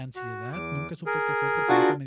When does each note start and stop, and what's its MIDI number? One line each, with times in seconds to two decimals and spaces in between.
0.16 0.49 66
0.53 0.87 40
0.53 0.87 86
1.06 1.91 68
1.06 1.91 70
1.68 1.89 62
1.68 1.89 65
1.68 1.89 66